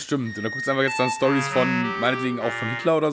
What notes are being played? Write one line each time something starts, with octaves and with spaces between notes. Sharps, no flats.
A#6
A5
C#3
F#3
G4
A#2